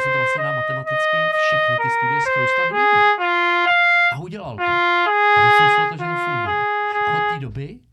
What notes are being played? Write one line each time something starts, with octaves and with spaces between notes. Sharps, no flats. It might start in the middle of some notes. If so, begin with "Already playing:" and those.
Already playing: C5
D#5
D#5
D#5
A#4
C5
G#4
F4
F5
F4
G#4
F4
G#4
G#4